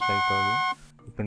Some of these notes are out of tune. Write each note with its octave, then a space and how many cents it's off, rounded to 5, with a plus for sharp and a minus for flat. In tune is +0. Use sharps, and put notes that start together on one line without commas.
F#5 +0 C6 +45